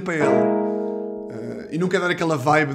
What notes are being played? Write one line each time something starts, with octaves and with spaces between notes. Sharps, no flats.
G#3 A#3 E4 A#4 F5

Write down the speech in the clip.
para ela. Uh, e não quer dar aquela vibe